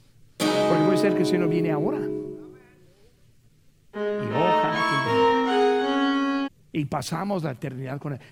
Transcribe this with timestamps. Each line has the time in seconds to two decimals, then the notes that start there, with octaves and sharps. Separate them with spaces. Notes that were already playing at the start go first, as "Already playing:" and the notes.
0.40 C#3 F#3 G#3 D#4 E4 F#4
3.94 G#3
4.30 A3 D#4
4.70 E4 C#6
5.06 C4 A#4
5.45 G#4 F#5
5.82 C#4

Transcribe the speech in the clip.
Porque puede ser que si no viene ahora y ojalá que Él venga. Y pasamos la eternidad con Él.